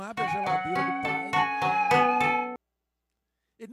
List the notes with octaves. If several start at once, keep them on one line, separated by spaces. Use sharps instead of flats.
F#4 F#5
G#5
G#5
F#3 F#5
C#4
A4
F#4 A5
G#5
F#3
B3
A4